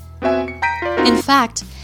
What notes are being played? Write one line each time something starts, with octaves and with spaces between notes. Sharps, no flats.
B3 C4 F#4 E5 G#5
C#7
G5 A#5 G6 B6 D7 D#7
F4 D5
C4 D#4 F4 F#4 A#4